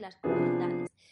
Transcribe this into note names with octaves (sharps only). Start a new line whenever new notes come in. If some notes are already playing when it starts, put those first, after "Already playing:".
C3 F3 B3 D4 G#4